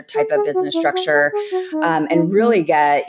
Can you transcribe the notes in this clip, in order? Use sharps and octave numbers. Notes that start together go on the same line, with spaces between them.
A4
G#4
F#4
E4
F#4
A4
G#4
F#4
D#4
D#4
A3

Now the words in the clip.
type of business structure, um, and really get